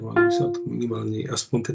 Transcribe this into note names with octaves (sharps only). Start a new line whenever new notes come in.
F4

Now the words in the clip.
mali by sa o tom minimálne aspoň